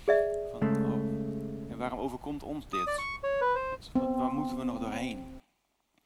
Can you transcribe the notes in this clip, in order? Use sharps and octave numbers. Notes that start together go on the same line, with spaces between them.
G#4 D5 E5
C#3 G#3 A3
D#6
D5
C#6
C#5
B4
C5
B3 C4